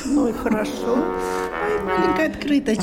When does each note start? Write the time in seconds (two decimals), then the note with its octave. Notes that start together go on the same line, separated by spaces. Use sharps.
0.14 D2
0.78 F#2
1.49 E2
1.86 F#3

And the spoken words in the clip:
Ну и хорошо. И маленькая открыточка.